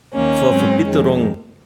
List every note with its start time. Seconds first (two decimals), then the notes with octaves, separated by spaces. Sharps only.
0.14 D#2 D#3 A#3 C#4
0.49 G#2 F#3 C4
0.86 F2 D#3 G#3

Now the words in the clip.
vor Verbitterung